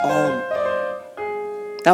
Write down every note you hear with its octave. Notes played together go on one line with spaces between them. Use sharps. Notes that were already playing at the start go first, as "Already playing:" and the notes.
Already playing: F5 G#5
C5
C5
D#5
D5
C5
G#4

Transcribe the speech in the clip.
own. That